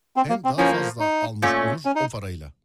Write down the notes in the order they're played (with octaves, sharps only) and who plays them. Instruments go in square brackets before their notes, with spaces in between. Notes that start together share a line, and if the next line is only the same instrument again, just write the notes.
[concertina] C4
A#3
C4
[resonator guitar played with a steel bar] A2 F3 A#3 [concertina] C#4
[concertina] D#4
[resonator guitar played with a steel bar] A#2 A3 C#4
[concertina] C#4
D#4